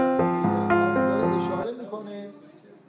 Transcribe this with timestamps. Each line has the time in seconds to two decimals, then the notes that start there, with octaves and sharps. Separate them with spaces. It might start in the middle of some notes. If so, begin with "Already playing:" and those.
Already playing: C4 F4
0.19 F3
0.44 G#2
0.70 F4
0.96 C4
1.23 F3